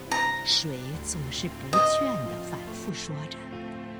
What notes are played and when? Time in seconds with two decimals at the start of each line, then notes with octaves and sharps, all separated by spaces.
0.11 A#5
1.73 D#5